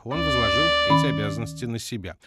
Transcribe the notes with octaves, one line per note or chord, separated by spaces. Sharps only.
D2 D5
D#3 C#4 B5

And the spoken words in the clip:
Он возложил эти обязанности на себя.